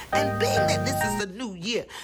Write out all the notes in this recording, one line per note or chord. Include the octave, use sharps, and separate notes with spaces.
G#2 G3 A#3 D#5 G5
G2 D3 F3 A#3 D#5 G5
A#2 G#3 G5 A#5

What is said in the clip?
And being that this is a new year,